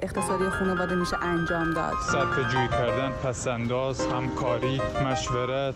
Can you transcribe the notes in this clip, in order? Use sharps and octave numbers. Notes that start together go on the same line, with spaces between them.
C3 F3 G#5 C6
A#5 D6
D#6 G6
F6 G#6
D#6 G6
F6 G#6
D#6 G6
C6 D#6
D6 F6
D#6 G6
D#6 G6
F6 G#6
D#6 G6
C6 D#6
C6 D#6
A#2 F3 D6 F6
D6 F6
F6 G#6
D#6 G6
G5 A#5
D5 F5
C5 D#5
C3 D#3 C5
C5
C5
C5 D#5
D5 F5
D#5 G5
C6 D#6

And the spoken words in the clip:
اقتصادی خانواده میشه انجام داد. صرف جویی کردن پسنداز همکاری مشورت